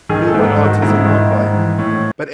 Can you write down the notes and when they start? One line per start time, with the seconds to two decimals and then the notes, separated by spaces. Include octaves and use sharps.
0.09 D#3 G#4
0.27 A4
0.34 G#2
0.45 A4
0.58 D#3
0.64 F#4
0.82 G#2 E4
1.06 D#3
1.31 G#2
1.54 E3
1.79 A2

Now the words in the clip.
knew what autism looked like. But